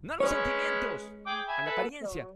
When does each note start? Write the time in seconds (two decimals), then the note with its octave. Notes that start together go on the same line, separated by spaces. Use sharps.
0.20 G#3 C#4 B4 C#5
1.27 G#4 G5 D6
1.48 E5 G#5 B5
1.66 A4 B4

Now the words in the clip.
No a los sentimientos, Mm, a la apariencia.